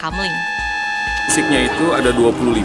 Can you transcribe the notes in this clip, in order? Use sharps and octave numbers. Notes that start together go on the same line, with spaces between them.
G#5 A5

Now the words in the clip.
kamling. Fisiknya itu ada 25,